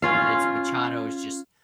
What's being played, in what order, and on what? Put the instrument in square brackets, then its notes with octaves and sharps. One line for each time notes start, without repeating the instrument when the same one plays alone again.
[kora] C#4 F4 F5